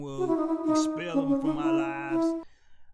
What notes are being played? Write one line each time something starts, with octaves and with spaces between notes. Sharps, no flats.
F#4
E4
D#4
E4
D#4
C#4
C#4
D#4
E4
E4